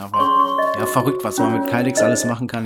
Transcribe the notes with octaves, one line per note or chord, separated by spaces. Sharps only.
C6
C#4 G#4 C#5 C#6
C#6
D#5
F#4 C5
C#4 F4 A#4 C#5
D#4 G#4 C5 D#5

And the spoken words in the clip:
Aber ja, verrückt, was man mit Kydex alles machen kann.